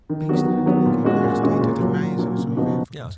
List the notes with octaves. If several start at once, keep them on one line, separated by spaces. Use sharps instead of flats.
D#3
F#3 B3 F#4
D#3
F#3 B3 F#4
A#2
G#3 C#4 F#4
A#2
G#3 C#4 F#4
A#2
F#3 A#3
A#2
F#3 A#3
C#3
F3 B3 D#4 F#4